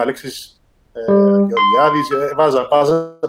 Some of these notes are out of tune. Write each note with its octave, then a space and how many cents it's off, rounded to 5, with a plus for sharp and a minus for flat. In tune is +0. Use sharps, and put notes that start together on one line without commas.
G3 +30
C6 -15
E6 -15